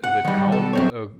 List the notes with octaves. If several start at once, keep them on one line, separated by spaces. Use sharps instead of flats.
F#5
D#3 G3
A4
F#2 C4 C#5